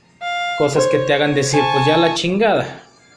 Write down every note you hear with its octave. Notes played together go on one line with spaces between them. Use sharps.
F5
C5 C#5
G#5 A5 C#6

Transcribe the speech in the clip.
cosas que te hagan decir, pues ya la chingada.